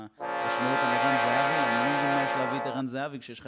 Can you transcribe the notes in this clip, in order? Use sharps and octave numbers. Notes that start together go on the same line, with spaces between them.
A#2 C#3 F3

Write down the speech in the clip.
בשמועות על ערן זהבי, אני לא מבין מה יש להביא את ערן זהבי כשיש לך